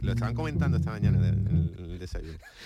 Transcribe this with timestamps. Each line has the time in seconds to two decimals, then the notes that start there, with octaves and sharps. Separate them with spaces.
0.02 C2 A#2
0.55 F2 C#3 E3 F3
1.02 C#2 G#2 C#3 F#3
1.51 F2 D3 E3